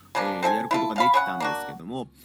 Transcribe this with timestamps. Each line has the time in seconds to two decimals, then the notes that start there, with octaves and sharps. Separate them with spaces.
0.15 C#3 F3 A#3 D4
0.43 C4 A4 E5 G#5
0.71 E4 F4 A4
0.96 B2 F5 B5
1.14 C#3 C#5 F#5
1.40 A#3 D4 F#4